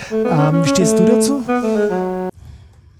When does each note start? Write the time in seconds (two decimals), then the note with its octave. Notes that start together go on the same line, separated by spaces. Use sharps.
0.11 A3
0.24 B3
0.38 C#4
0.53 C#4
0.66 C#4
0.80 A3
1.48 B3
1.63 A3
1.76 G#3
1.90 F#3